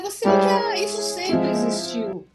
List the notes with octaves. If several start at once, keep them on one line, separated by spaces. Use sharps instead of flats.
G3 G#3 E4 G#4 C#5
F3 G#3 C4 E4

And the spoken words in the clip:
você olhar, isso sempre existiu,